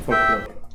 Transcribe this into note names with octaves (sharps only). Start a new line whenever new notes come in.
E5 G5